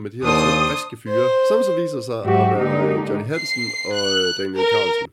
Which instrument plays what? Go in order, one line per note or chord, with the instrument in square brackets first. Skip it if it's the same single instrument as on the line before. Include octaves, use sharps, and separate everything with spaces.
[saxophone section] D#2 [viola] D4 C5 [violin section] D#6
[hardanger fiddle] C5
[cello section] G#2 F#3 F#4 G4 E5
D3 G#3 A#3 D#4 G4
[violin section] C7
F#6
A#4